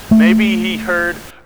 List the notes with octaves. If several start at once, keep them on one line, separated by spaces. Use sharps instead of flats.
A3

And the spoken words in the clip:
Maybe he heard